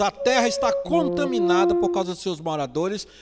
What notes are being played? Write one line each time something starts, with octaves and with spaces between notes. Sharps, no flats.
C#5
F3
F4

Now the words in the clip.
A terra está contaminada por causa dos seus moradores,